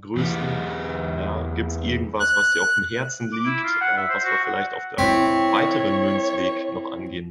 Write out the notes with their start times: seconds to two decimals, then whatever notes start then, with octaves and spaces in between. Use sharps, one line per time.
0.16 E2 E3 G4
2.20 F#6
3.33 D6
3.45 E4
3.64 F4
3.81 F#5
3.97 E5
4.09 C5
4.24 F#4
4.44 F#5
4.98 C4 E4 C#5 B6